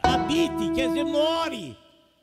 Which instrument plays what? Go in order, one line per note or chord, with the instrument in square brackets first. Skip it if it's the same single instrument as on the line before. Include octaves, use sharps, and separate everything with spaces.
[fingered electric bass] D#2 E3 G#3 [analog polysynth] E4 [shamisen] F#4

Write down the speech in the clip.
Habite, quer dizer, more